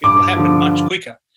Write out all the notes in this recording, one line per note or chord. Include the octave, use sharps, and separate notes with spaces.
G2 D6
D3 F3